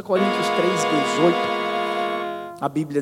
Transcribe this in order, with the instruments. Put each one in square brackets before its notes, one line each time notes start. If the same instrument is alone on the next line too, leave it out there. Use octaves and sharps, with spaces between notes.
[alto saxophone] G#3 [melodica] A#3 C#6 [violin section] B3 B4 F5 [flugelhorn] F4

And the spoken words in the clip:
Coríntios 3, 18, a Bíblia